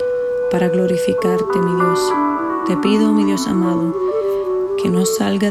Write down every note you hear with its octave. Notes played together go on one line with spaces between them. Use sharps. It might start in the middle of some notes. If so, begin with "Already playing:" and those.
Already playing: B4
A4
G4
F#4
D4
E4
E4
D4
C4
D4
C4
D4
E4
G4
F#4
A4
G4
F#4
G4
A4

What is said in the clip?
para glorificarte, mi Dios. Te pido, mi Dios amado, que no salga